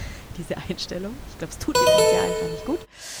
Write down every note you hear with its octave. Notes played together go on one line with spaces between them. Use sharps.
B4
D#5
A4